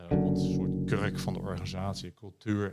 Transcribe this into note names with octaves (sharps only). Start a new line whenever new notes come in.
F#1 F#2 D3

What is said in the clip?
want het is een soort kurk van de organisatie, cultuur